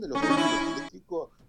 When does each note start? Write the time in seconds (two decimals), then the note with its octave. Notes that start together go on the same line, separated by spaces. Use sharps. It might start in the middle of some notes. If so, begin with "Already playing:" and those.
0.15 C#4
0.22 D#4
0.30 C#4
0.37 E4